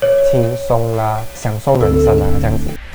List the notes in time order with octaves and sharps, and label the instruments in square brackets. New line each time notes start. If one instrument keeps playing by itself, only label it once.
[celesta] C#5
[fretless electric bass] D2 C4 [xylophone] A4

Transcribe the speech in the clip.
轻松啦，享受人生啊这样子。